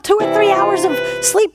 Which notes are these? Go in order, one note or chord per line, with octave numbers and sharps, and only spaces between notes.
C3 E3 G3 E4
F4
B4